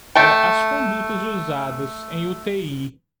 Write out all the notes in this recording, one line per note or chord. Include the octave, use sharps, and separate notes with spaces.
A3 G5